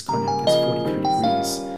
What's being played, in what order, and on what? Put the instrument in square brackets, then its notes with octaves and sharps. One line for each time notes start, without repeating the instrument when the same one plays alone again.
[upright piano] C#3 G3 A#3 [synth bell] A#5
[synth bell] G#5
[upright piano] C#3 F3 A#3 F4 G#4 [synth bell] D#5
[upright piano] D#3 G3 C4
[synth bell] G5
[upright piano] G3 C#4 F4 A#4 [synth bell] F5